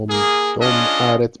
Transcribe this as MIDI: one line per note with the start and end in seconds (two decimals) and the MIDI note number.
0.10 0.54 58
0.10 0.54 68
0.61 1.16 56
0.61 1.16 61
0.61 1.16 62
0.61 1.16 65
0.61 1.16 75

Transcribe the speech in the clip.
De, de är ett